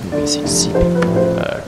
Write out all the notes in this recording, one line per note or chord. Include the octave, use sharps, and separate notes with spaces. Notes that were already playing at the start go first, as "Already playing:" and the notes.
D3 D5
F1
F3 C5
B4
A1
C5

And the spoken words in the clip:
nuvens se dissipem? A